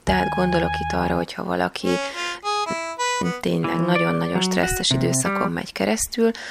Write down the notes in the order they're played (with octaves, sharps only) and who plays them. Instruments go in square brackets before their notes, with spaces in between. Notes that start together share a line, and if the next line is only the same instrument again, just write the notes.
[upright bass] D#2 [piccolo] G#5
[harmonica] C#4
F4
G#4
E4
B4
B3
[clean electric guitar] E3
D5
F#3
F#4
C3
G3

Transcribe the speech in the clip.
Tehát gondolok itt arra, hogyha valaki tényleg nagyon-nagyon stresszes időszakon megy keresztül,